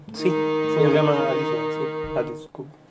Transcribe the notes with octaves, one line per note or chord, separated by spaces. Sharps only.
D#3 D#4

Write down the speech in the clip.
sí, Sí, ¿cómo se llama Alicia? Sí. Alice Cooper.